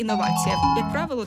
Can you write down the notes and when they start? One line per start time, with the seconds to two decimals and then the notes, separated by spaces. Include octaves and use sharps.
0.08 G#3 F#5 A5
0.23 E3 G#5 B5
0.36 A5 C#6
0.44 E3
0.50 G#5 B5
0.63 C#4 G#5 B5
0.81 G#3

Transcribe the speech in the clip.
інновація. Як правило,